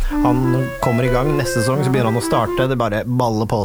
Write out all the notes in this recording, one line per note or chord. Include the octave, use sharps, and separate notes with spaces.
D4
E4
C#5
E5
B4
F4
C5
F#3
G#3
G4
E4
F4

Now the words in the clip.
han kommer i gang, neste sesong så begynner han å starte, det bare baller på